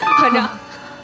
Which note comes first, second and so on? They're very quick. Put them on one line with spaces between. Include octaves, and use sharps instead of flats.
A5 D#6 D6